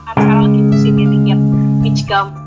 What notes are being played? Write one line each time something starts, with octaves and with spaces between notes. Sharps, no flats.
C#3 G#3